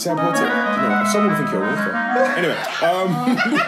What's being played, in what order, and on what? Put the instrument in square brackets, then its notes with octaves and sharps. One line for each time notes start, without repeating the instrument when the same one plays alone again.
[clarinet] D#4
[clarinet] C#4 [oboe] D#5
[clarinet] C#4
[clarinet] A#3 [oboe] C#5
[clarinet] B3
[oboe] A#4
[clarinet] A#3 [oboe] B4
[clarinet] G#3 [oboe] D#5
[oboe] E5
F#5
E5
D#5
E4
[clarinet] F#3
[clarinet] G#3 [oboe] D#4
[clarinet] G#3 [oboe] C#4
[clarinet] A#3 [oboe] D#4
[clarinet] B3 [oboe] C#4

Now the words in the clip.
See how poetic. You know what? Someone will think you're an author. Anyway, um,